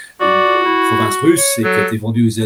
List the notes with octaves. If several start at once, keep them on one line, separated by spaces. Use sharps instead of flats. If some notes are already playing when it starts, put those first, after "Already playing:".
F#4 D5
E4
C#5
F#3 A4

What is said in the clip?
une, province russe et qui a été vendue